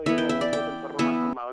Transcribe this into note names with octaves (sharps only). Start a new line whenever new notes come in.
E3 B3 E5
G5
E5
D5
G5
E3 B3 E5